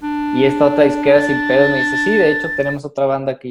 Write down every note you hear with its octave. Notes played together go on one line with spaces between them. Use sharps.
D4
A6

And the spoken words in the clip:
y esta otra disquera sin pedos me dice, sí, de hecho tenemos otra banda que